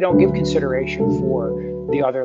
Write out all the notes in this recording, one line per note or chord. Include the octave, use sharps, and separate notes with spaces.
D2 D3 F#3 B4
D2 D3 F#3 A4
B4
D3 A4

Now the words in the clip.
don't give consideration for the other